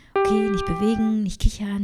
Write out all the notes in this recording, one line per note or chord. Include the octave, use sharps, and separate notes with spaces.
G4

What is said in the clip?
okay, nicht bewegen, nicht kichern,